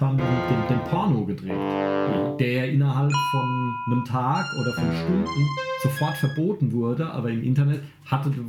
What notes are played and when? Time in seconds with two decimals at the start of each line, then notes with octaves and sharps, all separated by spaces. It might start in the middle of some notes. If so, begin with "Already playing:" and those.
0.18 E2 D3 D#3 F3
1.50 G2 D3
3.10 B5 F6 D#7
4.35 F6
4.77 E2
5.25 C6
5.57 C5
5.96 G#6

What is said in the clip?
haben, diesen, den, den Porno gedreht, mhm. der innerhalb von einem Tag oder von Stunden sofort verboten wurde, aber im Internet hatte,